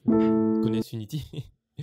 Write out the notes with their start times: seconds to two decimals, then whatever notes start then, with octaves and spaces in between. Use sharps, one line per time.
0.08 A3 E4 A4